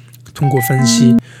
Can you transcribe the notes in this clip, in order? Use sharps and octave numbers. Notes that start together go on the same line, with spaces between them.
G5
B6
A#3
A#3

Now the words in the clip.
通过分析，